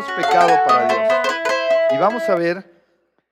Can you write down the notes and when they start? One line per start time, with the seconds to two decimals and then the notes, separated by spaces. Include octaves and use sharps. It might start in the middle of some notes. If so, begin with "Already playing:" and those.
Already playing: C#4
0.08 F#4
0.23 F5
0.28 A4 F#5
0.41 G5
0.48 F#4 G#5
0.69 A3 D#5
0.89 A3 C5
1.09 B3 C5
1.24 C5
1.29 E4 B4
1.45 B4
1.49 E4 C5
1.70 E4
1.89 G#4
2.10 E4